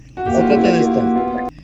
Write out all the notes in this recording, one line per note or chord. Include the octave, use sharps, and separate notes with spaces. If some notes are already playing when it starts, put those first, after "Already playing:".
F#4
A#3 G4
F#4
F4
E4
F4
F#4
B3 F4